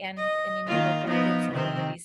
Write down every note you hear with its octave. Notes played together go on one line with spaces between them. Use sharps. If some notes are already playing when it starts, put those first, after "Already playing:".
D#5
D#3 A#3 F4
F3 B3 D#4
C3 D#3 C4